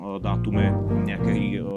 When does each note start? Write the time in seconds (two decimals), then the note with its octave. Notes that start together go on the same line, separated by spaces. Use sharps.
0.21 A#1 A#2 F3
0.52 G1 G2 D#3 G3 A#3
0.84 G1 G2 F3 A#3
1.17 C2 A#2 F3 A#3